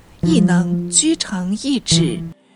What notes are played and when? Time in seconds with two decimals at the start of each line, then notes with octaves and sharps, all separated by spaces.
0.23 F3
1.91 E3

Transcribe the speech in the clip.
亦能居成一旨，